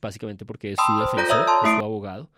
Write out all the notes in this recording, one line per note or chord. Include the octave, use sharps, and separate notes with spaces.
G5 A5 B5 C6 D#6 E6
C5
F4 A4 D5 A#5 G6 A#6
C#5 E5 A#5 D#6 E6 G#6
A5 C6
A3 E4 E5 D#6 C7 D7